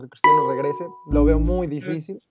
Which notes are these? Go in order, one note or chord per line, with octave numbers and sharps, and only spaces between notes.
F#4 A#4 B5
A1 D4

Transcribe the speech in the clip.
que Cristiano regrese. Lo veo muy difícil.